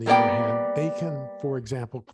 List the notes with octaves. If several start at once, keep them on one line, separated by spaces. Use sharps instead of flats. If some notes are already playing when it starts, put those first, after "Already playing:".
G3 A#3 B3 D5 G5